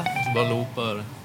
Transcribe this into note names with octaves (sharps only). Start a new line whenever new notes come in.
F#5
G5
G5
E5